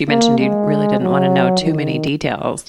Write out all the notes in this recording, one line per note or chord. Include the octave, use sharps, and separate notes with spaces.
A#3
G#3
F#3
D#3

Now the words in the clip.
You mentioned you really didn't want to know too many details.